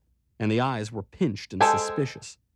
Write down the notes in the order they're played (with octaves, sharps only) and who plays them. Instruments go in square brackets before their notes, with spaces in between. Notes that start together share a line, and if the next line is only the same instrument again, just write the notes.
[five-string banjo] G#3 A4 C5 G5 G#5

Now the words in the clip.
And the eyes were pinched and suspicious,